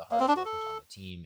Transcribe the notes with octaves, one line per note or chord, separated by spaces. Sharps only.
A#3
C4
D4
F#4
A4